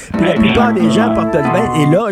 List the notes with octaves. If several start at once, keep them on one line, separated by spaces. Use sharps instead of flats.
G2 E4
A2 E4
B2
A2 E4
A2 E4
E4
A4
B2 C6
C6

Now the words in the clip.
Puis la plupart des gens portent plainte. Et là,